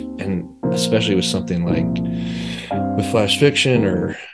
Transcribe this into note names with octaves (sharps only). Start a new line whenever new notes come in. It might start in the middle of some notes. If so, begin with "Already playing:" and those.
Already playing: D#2 D#3 C4
A#2 F3 A#3 C5
C2 A#2 F3
G2 G3 C4 F5
D#2 D#3 G3 A#3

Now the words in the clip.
and especially with something like with flash fiction or